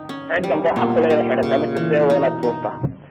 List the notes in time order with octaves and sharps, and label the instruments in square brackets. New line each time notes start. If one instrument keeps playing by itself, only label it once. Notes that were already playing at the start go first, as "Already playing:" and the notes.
Already playing: [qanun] D#4
C#4
G3
[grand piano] A#2 [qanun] B3
[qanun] G3
C#3
E3
[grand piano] B2 [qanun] D#4
[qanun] D#4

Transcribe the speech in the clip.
cid danbo xaqule inay xidhataa ma jirta waa inaad tuurtaa